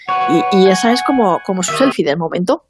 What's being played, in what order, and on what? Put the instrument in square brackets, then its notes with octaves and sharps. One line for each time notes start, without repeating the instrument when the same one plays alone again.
[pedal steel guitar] B4 C#5 [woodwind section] F#5
[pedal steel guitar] G#5
[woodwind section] D#3 G4 [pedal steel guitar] D#5 E5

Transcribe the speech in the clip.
y, esa es como, como su selfie del momento.